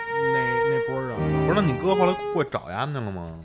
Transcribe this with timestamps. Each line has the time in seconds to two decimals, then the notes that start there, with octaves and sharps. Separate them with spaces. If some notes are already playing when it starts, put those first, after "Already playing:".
Already playing: A#4
1.15 D#2 D#3 A#3 C#4 G4
1.86 G#4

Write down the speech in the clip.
那那波人了。不是？那你哥后来过去找丫去了吗？